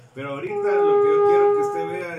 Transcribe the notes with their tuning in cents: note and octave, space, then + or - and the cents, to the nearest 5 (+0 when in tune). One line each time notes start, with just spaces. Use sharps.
G#4 -30